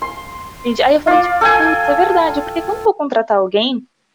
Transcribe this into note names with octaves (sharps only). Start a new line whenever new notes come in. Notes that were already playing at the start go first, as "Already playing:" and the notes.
C6
F4 D5
A4 G5 G#5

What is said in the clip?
Aí eu falei, tipo, putz, é verdade, porque quando eu vou contratar alguém,